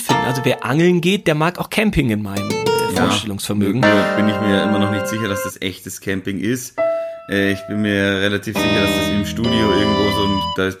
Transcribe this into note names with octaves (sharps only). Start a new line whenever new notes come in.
A#3 A4
D5
A4
A#4
B3
G3 A3 D4 D#4 C5 D5 F6
E5
E2 G2 G#3 D#4 E5
C3 D5 B5